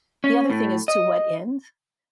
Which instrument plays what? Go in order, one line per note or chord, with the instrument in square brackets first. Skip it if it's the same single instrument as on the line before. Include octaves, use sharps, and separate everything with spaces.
[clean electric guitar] C#4
A2
D#5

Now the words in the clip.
the other thing is to what end?